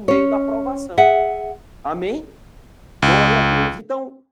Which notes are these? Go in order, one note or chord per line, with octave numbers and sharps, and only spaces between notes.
C#4 C#5
G#4 E5 F#5
C#2